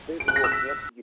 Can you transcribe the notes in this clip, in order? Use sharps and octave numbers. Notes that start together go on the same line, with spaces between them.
D7
F#6
A#6
E6
B6